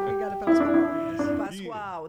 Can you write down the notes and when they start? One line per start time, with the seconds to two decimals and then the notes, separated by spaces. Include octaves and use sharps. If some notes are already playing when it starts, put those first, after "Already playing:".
Already playing: G4
0.47 E4
0.60 D4
0.74 E4
1.19 D4